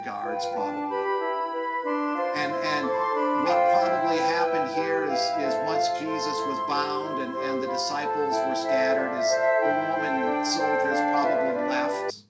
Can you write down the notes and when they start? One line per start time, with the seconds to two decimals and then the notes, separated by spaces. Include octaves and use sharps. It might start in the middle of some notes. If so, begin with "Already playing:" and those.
Already playing: G5
0.23 F4 B4
0.55 D4 A5
0.87 G4 B4 B5
1.20 E4
1.52 B4
1.84 D4 C6
2.17 F4 C5 C6
2.49 E4 C6
2.65 C6
2.81 A4 C5 D6
2.93 B5
2.98 C6
3.14 D4 B5
3.46 F4 C5 G5
3.78 E4
4.11 B4
4.43 E4
4.75 G4 B4
5.08 E4 F5
5.40 A4 C5 E5
5.72 F4 F5
6.05 A4 C5 C6
6.36 E4
6.69 G4 C5
7.02 E4
7.33 G4 C5
7.66 F4 B5
7.98 A4 C5 A5
8.31 E4 G5
8.63 A4 C5 E5
8.95 F4 D5
9.17 E5
9.28 A4 C5
9.39 E5
9.60 E4 G5
9.92 A4 C5
10.25 D4
10.57 A4 C5
10.90 D4 F5
11.21 F4 B4 E5
11.54 D4 D5
11.87 G4 B4